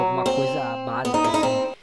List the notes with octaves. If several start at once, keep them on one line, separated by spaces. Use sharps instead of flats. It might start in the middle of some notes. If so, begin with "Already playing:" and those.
Already playing: F#3
C4
B3
D#4
E4
D#4
C4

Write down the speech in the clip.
Alguma coisa básica assim,